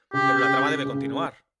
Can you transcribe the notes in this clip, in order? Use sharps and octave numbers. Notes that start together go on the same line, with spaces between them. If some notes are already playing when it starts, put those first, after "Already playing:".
C#3 G4
G4
C#3
C#3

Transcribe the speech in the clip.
pero la trama debe continuar.